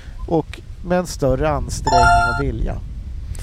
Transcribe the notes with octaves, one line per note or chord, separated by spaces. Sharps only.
A5
F5
E6
F6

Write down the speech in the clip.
och med en större ansträngning och vilja.